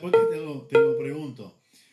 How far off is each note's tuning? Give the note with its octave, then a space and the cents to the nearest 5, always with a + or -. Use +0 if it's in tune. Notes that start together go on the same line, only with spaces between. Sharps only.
A#4 -45
A#4 -15